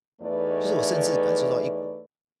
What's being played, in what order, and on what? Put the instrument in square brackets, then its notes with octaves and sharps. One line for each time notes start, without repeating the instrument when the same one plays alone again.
[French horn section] E2 A3 D#4 B4 C#5 D5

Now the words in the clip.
就是我甚至感受到一股